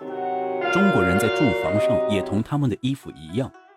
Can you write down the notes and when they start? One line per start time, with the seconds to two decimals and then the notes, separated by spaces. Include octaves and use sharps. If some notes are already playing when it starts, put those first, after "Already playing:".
Already playing: C3 D#3 F#3
0.09 F#4 F#5
0.61 A#2 F#3 F4 F5
1.13 F4 F5
1.64 C3 F#3 D#4 D#5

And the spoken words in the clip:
中国人在住房上也同他们的衣服一样，